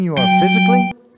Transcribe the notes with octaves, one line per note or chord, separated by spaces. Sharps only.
F#3 G5